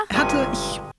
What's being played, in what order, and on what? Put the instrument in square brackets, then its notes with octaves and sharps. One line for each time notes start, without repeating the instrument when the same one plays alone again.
[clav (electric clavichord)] G1 G2 C3 G#3 C#4 G#5